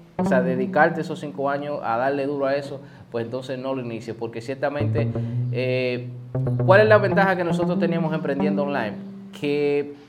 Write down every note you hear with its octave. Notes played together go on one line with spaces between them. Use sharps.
F#3
G3
F#3
F3
G3
F#3
F3
B2
A2
A#2
A#2
B2
C3
B2
B2
A#2
A2
B2
F3
F3
F3
G3
F#3
G3
F#3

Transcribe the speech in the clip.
o sea, dedicarte esos cinco años a darle duro a eso, pues entonces no lo inicies, porque ciertamente, eh, ¿cuál es la ventaja que nosotros teníamos emprendiendo online? Que,